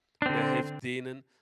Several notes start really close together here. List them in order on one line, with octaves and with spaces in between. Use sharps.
D4 C4 D3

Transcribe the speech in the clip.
Und er hilft denen,